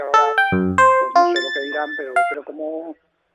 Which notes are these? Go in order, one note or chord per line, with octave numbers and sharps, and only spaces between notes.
A4
G5
F#2
C5
F4
A6
F5